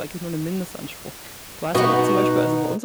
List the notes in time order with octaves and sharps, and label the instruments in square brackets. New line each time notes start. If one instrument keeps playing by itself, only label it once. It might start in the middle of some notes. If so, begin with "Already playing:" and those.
[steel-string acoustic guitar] B2 D#4 [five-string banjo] B3 F#4 B4